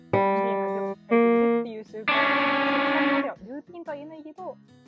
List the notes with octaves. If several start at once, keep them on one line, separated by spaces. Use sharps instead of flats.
G3
A#3
C#4 D4